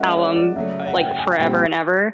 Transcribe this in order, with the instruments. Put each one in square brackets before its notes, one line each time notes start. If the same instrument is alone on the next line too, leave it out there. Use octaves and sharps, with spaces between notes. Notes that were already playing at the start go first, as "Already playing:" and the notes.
Already playing: [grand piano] G#3 C#4 F4 A#4 D#5 [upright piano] E5 F#5
[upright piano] C#5
D5
[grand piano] C#3 F#3 A3 [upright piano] E5
[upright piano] F#5
G5
G#5
[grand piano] A#2 G3 C4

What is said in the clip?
album, like forever and ever.